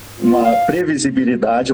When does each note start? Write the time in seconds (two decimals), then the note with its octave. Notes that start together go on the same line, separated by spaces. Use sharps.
0.20 F4
0.44 F5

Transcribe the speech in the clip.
uma previsibilidade